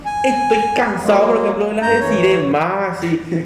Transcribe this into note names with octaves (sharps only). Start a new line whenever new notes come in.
G#5
F#3 G#3 A#3
G2 A#5 G6
E3 C#5